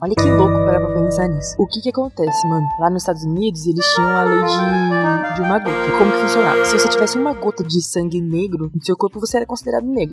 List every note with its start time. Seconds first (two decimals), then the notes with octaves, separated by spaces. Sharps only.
0.17 G1 E3 B4 D5 D#5 A#6
2.27 A5
3.79 D5
3.95 A#4
4.25 A4
4.42 F4
4.58 G5
4.72 G#5
4.91 D5
5.03 D#4
5.23 F5
5.43 G5
5.66 F3 A#3 A#4